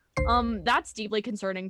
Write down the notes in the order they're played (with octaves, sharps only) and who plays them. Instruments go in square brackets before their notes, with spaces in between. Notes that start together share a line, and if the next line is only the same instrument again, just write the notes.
[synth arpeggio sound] A1 D2 C5 C7